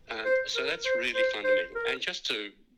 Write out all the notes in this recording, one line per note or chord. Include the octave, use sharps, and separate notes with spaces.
C5
A#4
C5
C5
C5
A#4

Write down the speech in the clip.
Um, so that's really fundamental. And just to